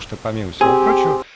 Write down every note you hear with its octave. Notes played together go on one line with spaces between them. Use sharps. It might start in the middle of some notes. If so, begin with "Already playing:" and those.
C4 G4 G#4